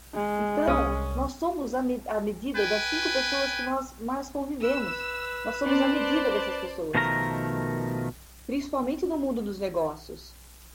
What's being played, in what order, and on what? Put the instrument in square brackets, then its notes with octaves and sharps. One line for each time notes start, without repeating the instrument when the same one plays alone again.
[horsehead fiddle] G#3
[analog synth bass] C2 [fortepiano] C#4 D#6
[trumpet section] B4 G5 G#5
[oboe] B4 [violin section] E6
[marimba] C#4 [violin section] C5 D5 A5
[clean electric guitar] B2 D#3 F3 A3 A#4 A#5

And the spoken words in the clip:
Então, nós somos a, me a medida das cinco pessoas que nós mais convivemos. Nós somos a medida dessas pessoas. Principalmente no mundo dos negócios.